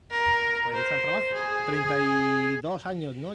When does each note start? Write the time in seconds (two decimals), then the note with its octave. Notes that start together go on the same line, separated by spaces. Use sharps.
0.10 A#4
0.74 C5
1.33 G#4